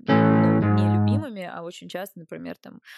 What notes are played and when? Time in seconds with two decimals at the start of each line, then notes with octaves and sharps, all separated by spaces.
0.08 A2 E3 A3 C#4
0.62 G#2 G#3